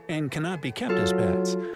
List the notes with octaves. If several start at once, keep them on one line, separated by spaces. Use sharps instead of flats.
F#3 F4 A4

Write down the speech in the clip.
and cannot be kept as pets,